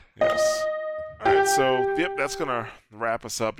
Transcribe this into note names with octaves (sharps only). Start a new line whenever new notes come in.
D#5
G4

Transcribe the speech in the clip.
Yes. All right. So, yep, that's gonna wrap us up.